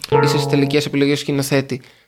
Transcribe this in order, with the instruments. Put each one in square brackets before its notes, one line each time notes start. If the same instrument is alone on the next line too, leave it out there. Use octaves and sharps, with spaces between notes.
[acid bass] C#3 [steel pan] A4 A#4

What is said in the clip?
είσαι στις τελικές επιλογές σκηνοθέτη.